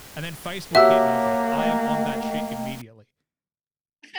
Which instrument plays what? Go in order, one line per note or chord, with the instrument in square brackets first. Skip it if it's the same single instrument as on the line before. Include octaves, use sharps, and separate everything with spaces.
[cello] A#3 [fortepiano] F#4 G4 E6 [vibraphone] C#5 A5 D6 [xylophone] E5
[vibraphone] A3 D#5 G5